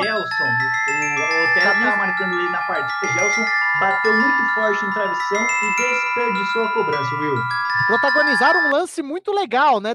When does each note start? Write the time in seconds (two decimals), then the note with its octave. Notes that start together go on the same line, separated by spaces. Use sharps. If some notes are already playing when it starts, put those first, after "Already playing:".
0.01 E6 G#6
0.16 E6
0.31 A5 A6
0.45 A5
0.60 E6 B6
0.74 E6 C7
0.88 A5 E7
1.02 A5 D7
1.17 D6 C7
1.31 G#5 A6
1.46 G#5 A6
1.61 F6 B6
1.74 D6
1.90 G#5
2.04 G#5
2.17 F6
2.33 D6
2.46 G#5
2.61 G#5
2.75 F6
2.90 D6 B6
3.04 G#5 C7
3.18 G#5 C7
3.33 F6 B6
3.47 D6 A6
3.62 B5
3.76 B5
3.91 F6
4.05 D6 A6
4.20 B5
4.34 B5
4.48 F6
4.63 E6
4.77 E6
4.92 B5
5.05 B5
5.20 E6 B6
5.35 E6 C7
5.48 B5 E7
5.63 B5 E7
5.78 F6 D7
5.93 F6
6.06 B5
6.21 B5
6.35 F6
6.49 F6
6.64 B5
6.78 B5
6.93 D6 B6
7.07 B5
7.22 B5
7.36 F6
7.50 D6 G#6
7.65 B5 A6
7.79 B5
7.94 F6
8.08 C6 A6
8.22 G#5 G#6
8.37 G#5
8.46 E6 A6